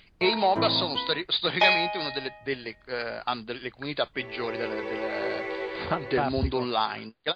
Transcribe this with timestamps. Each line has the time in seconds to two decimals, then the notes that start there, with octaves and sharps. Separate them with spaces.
0.21 A3 F4 A#4
0.56 A2 C3 E3 G#3
0.74 A#3
0.95 B4
1.61 D#5 G#5
4.19 E4 G4 A4 B4 C#5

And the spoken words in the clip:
e i MOBA sono stori- storicamente una delle, delle, uh, hanno delle comunità peggiori delle, delle, del mondo online.